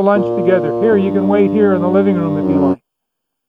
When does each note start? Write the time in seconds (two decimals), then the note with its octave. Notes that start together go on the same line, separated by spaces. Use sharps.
0.15 A#2
0.91 G2
2.43 F#2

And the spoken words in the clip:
lunch together. Here, you can wait here in the living room if you like.